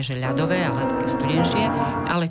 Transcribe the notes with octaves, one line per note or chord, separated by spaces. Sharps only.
B2 C#4
B2
C2
C2
B2 C4
B2
C2
C2
F2 A#3
G1
C#3
G1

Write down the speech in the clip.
že ľadové, ale také studenšie, ale